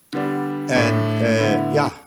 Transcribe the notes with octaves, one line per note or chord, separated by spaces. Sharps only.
D3 G3 B3 D4
A2 A3 D4
D3 B3 E4